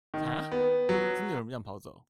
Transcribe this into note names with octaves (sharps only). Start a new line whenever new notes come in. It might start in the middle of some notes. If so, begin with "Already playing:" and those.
D#3
B3
F#3